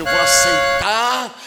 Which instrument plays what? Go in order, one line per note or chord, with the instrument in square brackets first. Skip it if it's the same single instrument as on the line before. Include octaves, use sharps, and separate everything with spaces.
[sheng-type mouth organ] C#5 F5 F#6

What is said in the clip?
eu vou aceitar